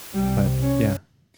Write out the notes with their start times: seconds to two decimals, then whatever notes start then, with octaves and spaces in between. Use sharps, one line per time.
0.14 C2 C3 G3
0.61 C#4